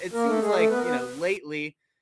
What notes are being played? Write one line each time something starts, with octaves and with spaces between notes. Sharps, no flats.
A#3 A#4
A3 A4
G#3 G#4
A3 A4
B3 B4
A#4
B3 B4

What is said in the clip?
It seems like, you know, lately